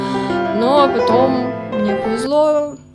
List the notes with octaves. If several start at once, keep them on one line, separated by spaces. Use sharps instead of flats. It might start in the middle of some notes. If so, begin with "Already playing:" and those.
Already playing: C3 G3
G4
F4
E4
E4
F4
G4
B4
A2 F3 E5
C5
G4
A4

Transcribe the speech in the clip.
но потом мне повезло,